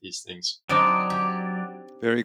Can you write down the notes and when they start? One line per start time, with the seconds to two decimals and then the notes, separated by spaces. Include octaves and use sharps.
0.69 F#3 C4 D4 D#4 D5
1.10 G4